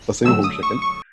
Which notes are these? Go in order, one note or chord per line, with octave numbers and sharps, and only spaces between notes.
D3 F#3 A3 E6
D#6
C#6
C#6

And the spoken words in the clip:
तसंही होऊ शकेल.